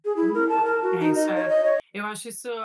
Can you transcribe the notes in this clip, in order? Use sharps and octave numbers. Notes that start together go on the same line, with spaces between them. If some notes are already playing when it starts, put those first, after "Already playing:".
G#4
E4
A#4
A5
A#4
F#4
D#4
D#5
C#5
D#5
C#5